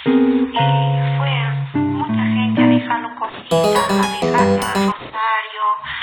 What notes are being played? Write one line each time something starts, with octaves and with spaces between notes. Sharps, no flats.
B3 C4 G#4 A#4
C#3 B4 C5 F5 A#5
C2 G2 D4
A2
A#2 B3 D#4 D5
E3
G#3
C#5
G3
G#5
E2
G2
F#5
G3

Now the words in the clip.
eh, fue mucha gente a dejarlo cositas, a dejarlo rosario,